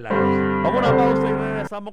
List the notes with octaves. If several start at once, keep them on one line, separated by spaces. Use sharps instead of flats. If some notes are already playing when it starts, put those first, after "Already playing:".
G2 D3 G3 C4 C5
D5
D2 D3 G3 C4 C5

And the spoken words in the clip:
la cosa. Vamos a una pausa y regresamos